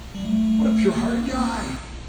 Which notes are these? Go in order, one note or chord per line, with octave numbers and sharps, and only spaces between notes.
G3
A3
A#3
C4
A#3
C4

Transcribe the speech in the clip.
what a pure-hearted guy.